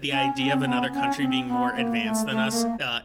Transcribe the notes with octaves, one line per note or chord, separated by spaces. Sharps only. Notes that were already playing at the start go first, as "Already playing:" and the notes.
C#4
C4
C#4
C4
B3
C#4
C4
B3
A#3
A3
A3
A#3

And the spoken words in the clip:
the idea of another country being more advanced than us uh,